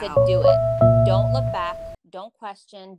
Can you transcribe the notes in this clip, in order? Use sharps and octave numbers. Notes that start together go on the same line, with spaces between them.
C2 A#2 C#5
C#5
E5
C2 A#2 E5